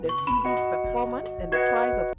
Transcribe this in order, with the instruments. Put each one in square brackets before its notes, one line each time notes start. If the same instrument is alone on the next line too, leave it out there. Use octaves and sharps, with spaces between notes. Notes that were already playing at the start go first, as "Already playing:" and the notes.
Already playing: [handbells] D#4 B4 G#5
[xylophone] C#6
B5
[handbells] F#4 D#5 F#5
[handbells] F#4 B4 D#5 F#5 [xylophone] G#6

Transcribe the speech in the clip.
the cedi's performance and the price of